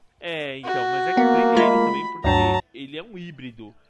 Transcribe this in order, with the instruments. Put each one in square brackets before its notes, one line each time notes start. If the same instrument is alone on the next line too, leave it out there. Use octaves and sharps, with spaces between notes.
[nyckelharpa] F#4
[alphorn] A#3 [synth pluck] B3
[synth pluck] G#3 A3 F4 [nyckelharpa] B5
[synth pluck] D2 G2 [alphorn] F#3 [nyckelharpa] A5 A#5